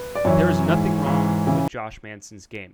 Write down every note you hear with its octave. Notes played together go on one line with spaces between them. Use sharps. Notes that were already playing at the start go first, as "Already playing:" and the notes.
Already playing: B4
D5
F#2 E3 C#5
G#2 E3
G#2 E3
C#3 E3